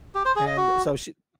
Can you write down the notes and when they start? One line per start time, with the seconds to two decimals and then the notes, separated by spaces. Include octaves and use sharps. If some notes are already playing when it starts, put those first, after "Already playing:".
0.15 G4
0.25 C5
0.36 G#4
0.46 D#5
0.57 F#4